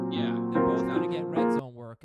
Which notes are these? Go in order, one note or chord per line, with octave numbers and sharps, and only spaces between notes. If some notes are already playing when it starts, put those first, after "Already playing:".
Already playing: A#2 F#3 C4 F4
A#2
F#3 C4 F4 A#4
F3
A#3 F4 G#4